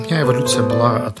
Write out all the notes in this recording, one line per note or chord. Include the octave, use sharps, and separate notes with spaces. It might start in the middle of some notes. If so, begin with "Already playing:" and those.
Already playing: A3
B2 B4
C5
B2
D5
B2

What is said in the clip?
меня эволюция была от